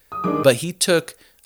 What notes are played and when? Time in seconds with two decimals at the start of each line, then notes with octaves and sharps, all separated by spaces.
0.12 D#6
0.24 D#3 G#3 D4 D6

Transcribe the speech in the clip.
but he took